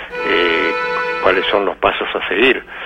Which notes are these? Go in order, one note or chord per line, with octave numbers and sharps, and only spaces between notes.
A4 B4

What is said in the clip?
eh, cuáles son los pasos a seguir.